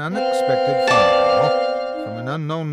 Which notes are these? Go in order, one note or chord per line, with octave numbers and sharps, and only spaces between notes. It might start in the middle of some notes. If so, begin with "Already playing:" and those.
B3 C4 F5
D5 A5
D#4